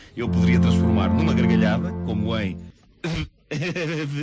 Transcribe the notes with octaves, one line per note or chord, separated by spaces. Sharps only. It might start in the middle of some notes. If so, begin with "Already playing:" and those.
F2 F3 A3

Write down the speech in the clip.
eu poderia transformar numa gargalhada, como em.